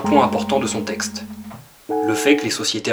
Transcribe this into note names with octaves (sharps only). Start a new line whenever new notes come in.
F#2 G#3 A3 G5 A#5 C6
D#4 A4 F#5 G#5